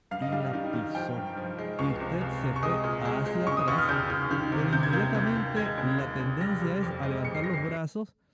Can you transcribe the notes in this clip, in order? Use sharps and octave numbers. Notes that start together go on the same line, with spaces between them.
G2 F5
D#5
G3 F5
D#3
D#3
F3 G5
G2
F3
G#3
C#2 C#6
C3
C#2
C3
C#6
G#3 D#6
A#2
G#3
G#3
C#3 C#6
D#6
D#2 C#6
F6
C#3 G6
D#2
D#3
C3
C3 G6
G#6
A#3 G6
D#2
D#2
G#3 G#6
C#3
D#2
C#3
G3 A#6
G3
F2
G#3
F2 C#7
C7
F2 A#6
C7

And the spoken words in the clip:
y la pisó. Y usted se fue hacia atrás, pero inmediatamente la tendencia es a levantar los brazos